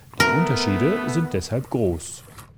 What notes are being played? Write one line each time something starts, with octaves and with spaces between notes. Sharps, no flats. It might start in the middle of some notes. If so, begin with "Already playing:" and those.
A3 B3 A#4